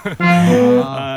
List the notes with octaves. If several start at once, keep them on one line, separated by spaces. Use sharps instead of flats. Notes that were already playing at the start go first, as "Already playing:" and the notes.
F3 F4
B3